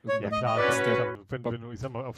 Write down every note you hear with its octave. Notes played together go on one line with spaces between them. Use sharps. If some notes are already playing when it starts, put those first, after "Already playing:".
C#5
D#5
D#5
C#4 F#4 B4 D5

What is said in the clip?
Irgendwann ja klar, wenn du, klar, wenn du, wenn, wenn, du, ich sag mal, auf